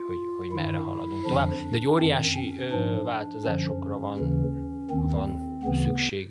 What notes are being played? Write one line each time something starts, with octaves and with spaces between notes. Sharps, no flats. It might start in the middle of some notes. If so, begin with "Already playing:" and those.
Already playing: F4
G2 D#3 E4
F2 D3 F3 D4
F#2 D#3 C4
C#4
G#2 F3 D4
F#2 D3 F3 C#4
D#2 C#3 E3
D#2 D#3 C4
D2 C#3 E3 B3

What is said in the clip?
hogy, hogy merre haladunk tovább. De egy óriási ö, változásokra van van szükség,